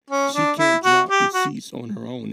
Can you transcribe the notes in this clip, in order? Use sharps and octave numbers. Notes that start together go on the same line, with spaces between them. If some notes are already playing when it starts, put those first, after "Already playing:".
C#4
D4
E4
F#4
G4
F#4